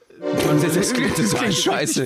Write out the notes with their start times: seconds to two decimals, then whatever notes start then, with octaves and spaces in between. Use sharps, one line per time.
0.19 D4 F#4 A#4 C5 D5
0.81 B4 C6